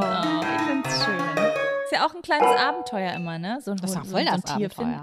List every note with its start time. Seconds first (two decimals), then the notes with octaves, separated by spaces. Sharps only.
0.01 E5
0.23 D#4
0.42 A2
0.58 D#4
0.84 C3
1.00 C#4
1.19 C#4
1.37 D#5
1.56 C#5
2.40 B4 F#5 G#5 A5 B5
3.14 E7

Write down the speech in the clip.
auch. Ich find's schön. Ist ja auch ein kleines Abenteuer immer, ne? So ein, Das Hund- auch voll so ein das Tier Abenteuer.